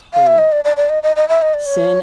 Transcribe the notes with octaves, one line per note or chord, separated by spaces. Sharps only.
F5
E5
D#5
D5
D5
D5
D#5
D#5
D#5
E5
D#5
D5
C#5